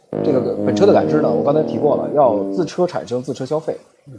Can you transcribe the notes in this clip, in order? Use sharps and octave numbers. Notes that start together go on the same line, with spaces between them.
G#1
G#2
D#2
D#1
G2